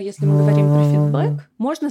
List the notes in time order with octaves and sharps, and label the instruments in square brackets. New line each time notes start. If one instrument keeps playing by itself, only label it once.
[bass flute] D3